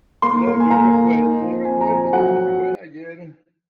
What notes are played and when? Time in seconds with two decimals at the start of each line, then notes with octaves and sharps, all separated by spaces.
0.22 A#3 C6
0.47 A#3
0.60 G#5
0.70 A#3 A#5
0.94 A#3
1.18 D#4
1.42 F3
1.65 C4 G#5
1.81 A#5
1.89 F3
1.97 G#5
2.13 F#3 F#5